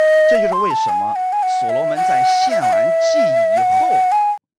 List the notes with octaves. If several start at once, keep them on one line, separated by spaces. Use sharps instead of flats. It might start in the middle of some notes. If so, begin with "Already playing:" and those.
Already playing: D#5
E5
C6
A5
G#5
F#5
G#5
F#5
E5
F#5
E5
F#5
E5
F#5
G#5